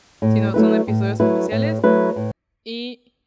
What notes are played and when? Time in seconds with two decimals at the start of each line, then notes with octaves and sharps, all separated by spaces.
0.22 A2
0.54 F#3 A3 E4 B4
0.87 A2
1.20 F#3 A3 E4 B4
1.52 A2
1.83 F#3 A3 E4 B4
2.16 A2